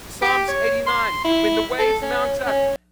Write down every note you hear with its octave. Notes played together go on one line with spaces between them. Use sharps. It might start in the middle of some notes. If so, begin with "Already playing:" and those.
G4
C#5
C6
E4
A4
C#4
C#4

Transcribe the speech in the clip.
Psalms 89, when the waves mount up,